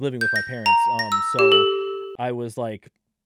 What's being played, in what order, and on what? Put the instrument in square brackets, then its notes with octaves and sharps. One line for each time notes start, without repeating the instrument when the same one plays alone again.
[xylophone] G6
A#6
A#5
A#6
E6
G4
A4